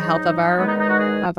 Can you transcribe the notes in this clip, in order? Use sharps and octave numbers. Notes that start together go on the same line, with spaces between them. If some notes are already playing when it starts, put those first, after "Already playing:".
Already playing: G#2 F#3 D#4
E2 D#3 G#3 B3
D#4
D#4
F#4
G#4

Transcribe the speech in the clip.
health of our of